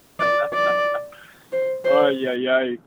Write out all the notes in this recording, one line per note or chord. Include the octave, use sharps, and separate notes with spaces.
D5
D5
C5
C5